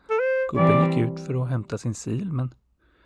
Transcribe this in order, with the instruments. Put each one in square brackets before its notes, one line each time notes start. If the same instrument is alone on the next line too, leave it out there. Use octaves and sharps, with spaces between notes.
[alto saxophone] A4
C5
[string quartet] E3 G3 C4 [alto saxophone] D5